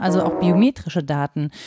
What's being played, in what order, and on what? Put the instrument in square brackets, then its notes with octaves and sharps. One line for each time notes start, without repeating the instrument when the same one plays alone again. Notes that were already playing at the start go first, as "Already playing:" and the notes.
[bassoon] D#3 [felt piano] D#4
[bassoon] E3 [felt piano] E4
[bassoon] F#3
[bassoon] G#3 [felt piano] D#4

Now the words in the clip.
Also auch biometrische Daten.